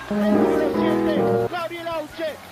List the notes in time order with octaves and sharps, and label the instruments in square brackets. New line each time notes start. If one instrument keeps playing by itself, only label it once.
[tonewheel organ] G#3
[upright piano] A2 F#3 A#3 D4 G4
B2 G#3 B3 E4
[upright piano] A#2 F#3 A#3 [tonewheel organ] G3